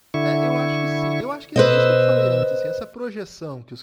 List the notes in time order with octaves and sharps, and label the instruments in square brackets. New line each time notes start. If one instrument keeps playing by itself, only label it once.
[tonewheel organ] D3 E4 C#6
[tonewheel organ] B2 E6 [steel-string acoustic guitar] B4 C5 D#5